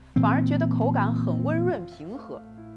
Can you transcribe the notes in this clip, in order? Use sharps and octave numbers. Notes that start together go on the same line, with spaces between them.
A#2 E3 C4